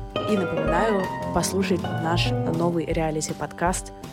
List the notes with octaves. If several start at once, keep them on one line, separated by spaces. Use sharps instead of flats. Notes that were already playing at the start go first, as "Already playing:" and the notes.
G#2 D#5
B3 F5
A#3 C#5
D#5
A#3 A#5
B5
F2 A#5
F2
F#2
F#2
A#2 F#5
A#2
B3
C#2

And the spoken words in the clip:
И напоминаю, послушать наш новый реалити-подкаст